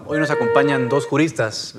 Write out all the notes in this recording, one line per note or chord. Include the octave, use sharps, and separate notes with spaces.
D5
A#4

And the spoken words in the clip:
Hoy nos acompañan dos juristas.